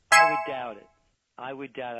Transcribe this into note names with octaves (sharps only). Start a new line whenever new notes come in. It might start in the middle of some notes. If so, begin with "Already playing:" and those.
E5 G#5 C6 C#7 E7